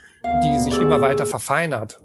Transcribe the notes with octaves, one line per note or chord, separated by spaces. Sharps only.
D2 A#3 B3 F5
G4 G#4 D5 E6